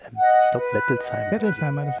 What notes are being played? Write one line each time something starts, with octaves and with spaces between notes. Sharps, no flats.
D#5 F#5
B4
D#5 F#5
B4
D#5 F#5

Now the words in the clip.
M. Ich glaube, Wettelsheimer. Wettelsheimer, das